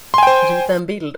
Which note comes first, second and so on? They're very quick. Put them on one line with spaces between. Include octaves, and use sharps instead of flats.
C6 G#5 G5 C5